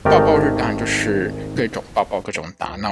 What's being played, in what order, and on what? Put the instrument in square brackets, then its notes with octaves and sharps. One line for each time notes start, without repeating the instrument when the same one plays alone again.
[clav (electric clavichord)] G#1 D#3 A3 G4 A#4 D5